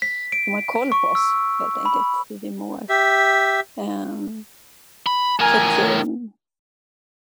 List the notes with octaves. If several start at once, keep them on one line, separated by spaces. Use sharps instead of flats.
B6
D7
C#6
E6
B5
G4 E5
B5
A2 A#4 G#5